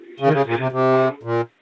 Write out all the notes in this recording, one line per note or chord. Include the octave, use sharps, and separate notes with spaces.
C#3
D#3
C#3
A#2
C3
C3
A#2